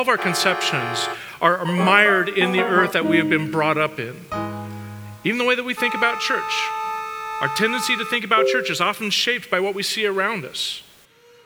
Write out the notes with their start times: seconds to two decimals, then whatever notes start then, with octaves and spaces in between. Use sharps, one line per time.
0.17 F4 F#4 G#4 A4 D5 G5
1.65 C5 A#5
1.78 G3 G#3 D#4 G4 A4 C#5
2.06 D5 D#5 F5
2.40 B3 G4 G#5
2.57 A#3 A#4 C#5 F5 F#5 A#5
2.74 G3 G#3 G4 D5 B5
3.01 G#2 D#4
4.32 G#2 E3 G#3 D#5
5.77 A4 A5 D#6
8.37 G4 C5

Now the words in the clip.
of our conceptions are mired in the earth that we have been brought up in. Even the way that we think about church. Our tendency to think about church is often shaped by what we see around us,